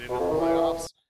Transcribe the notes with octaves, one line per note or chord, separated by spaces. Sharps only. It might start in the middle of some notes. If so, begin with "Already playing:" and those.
B2
F2
D#3
E3